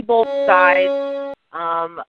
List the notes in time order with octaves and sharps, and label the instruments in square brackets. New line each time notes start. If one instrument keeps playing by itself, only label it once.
[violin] C#4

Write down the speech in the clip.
both sides. Um,